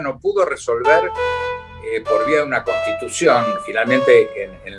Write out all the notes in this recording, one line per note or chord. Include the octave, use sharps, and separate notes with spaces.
A4
B4
D5
E5
D5
C#5